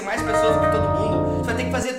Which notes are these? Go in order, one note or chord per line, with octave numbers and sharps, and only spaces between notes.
G1 D#4 D#5
F5
D#4 D#5
F2 D3 F3 D4 D5
D#4 D#5
G1
F2 D3 F3
F2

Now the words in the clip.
mais pessoas do que todo mundo. Você vai ter que fazer